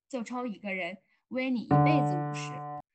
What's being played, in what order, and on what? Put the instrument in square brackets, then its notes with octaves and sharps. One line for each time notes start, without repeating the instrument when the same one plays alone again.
[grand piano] D3